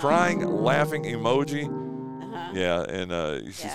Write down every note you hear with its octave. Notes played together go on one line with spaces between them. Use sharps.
G#3
G3
F3
D#3
C3